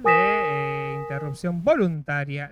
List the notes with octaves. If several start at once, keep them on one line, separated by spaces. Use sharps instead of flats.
A#4 G#5 D#6 A#6 B6 E7